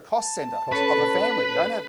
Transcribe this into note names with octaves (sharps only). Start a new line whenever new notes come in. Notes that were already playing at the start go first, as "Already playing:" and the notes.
A5
C#4 A4 B4 C#5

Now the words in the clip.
cost centre Cost of a family. yeah. Don't have